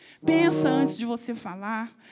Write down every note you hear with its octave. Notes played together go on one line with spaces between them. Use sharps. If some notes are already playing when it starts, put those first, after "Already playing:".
D#3 F#3